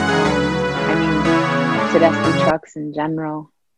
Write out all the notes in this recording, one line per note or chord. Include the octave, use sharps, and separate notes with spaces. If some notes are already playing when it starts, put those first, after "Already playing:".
Already playing: F#2 C#3 E3 G#3 F#5
G#4
D2 C#3 F#3 B4
C#2 C#3 E3 G#3
C#3 E3 B3 E4 C#5
A2 G#3 D4
F#2 C#3 E3 C#5